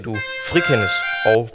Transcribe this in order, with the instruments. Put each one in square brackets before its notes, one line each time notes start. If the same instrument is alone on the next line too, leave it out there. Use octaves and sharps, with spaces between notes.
[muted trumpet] C5
F5
G5